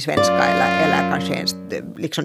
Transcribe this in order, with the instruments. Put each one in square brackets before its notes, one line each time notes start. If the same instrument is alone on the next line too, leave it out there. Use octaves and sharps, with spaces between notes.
[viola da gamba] F#2 [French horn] F4 [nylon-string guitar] D5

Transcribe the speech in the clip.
svenska eller, eller kanske ens liksom